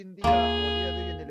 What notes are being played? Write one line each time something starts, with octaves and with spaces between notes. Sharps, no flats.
D#2 A#3 F4 G#4